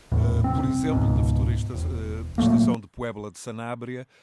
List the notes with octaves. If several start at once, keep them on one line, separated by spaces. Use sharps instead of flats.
D#1 E2 A2
F1 C2 C4
C#2 G#2 B2
E1
A#2 F#3 A3 A#3